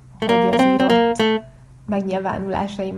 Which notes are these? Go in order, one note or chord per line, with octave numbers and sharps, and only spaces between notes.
A3
A#3
A#3
C4
C4
A#3
A3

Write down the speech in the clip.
hogy az írott megnyilvánulásaim